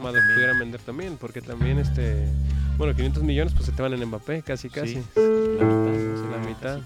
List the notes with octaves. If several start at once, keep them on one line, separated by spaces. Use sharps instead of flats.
G#6
C#2 C#3 F3
C#2
A3
A2